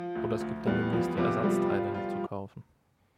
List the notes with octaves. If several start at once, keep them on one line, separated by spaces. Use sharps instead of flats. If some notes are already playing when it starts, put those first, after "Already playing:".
Already playing: F3
D2
D2
E2 G3
E2 F3
C3 F3
F3 G3
F4
F4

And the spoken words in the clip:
Oder es gibt dann demnächst so Ersatzteile noch zu kaufen.